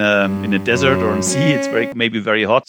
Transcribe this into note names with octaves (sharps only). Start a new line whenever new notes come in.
G2
F#2
C#4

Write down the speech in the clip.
a in a desert or in sea, it's very maybe very hot.